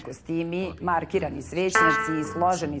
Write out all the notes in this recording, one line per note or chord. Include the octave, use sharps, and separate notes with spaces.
A3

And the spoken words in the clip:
kostimi, markirani svećnjaci i složeni